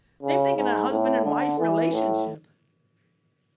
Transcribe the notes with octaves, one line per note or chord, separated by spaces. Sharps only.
C#3
G#2
A2
D3
E3
A2